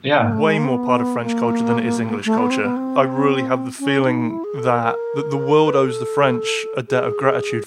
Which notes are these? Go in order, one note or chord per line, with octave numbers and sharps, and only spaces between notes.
A#3
A3
G#3
A#3
C4
B3
A#3
A3
B3
C4
B3
C4
C#4
D#4
E4
G#4
A4
A#4
A#4
B4
A#4
A4
G#4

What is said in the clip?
Yeah. way more part of French culture than it is English culture. I really have the feeling that, that the world owes the French a debt of gratitude